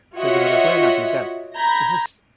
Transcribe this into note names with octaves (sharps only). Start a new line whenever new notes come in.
F4 F#4 C#5 D#5 E5 F#5
A#5 B5 G6 G#6 A#6